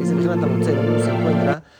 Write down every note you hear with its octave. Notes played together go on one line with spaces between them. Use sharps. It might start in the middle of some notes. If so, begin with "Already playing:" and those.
Already playing: A2 F3 A#3 F4
F4 A4
D5 F5
E5 G5